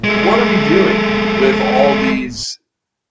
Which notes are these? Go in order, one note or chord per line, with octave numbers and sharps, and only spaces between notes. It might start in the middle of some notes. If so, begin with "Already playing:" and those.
G#3 A3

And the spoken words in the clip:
what are we doing with all these